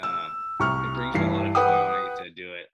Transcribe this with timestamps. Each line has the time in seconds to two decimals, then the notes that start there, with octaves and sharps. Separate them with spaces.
0.03 E6
0.60 C2 C#6 F6
1.14 G2 E3 C7
1.55 B4 F#5 G5 D#6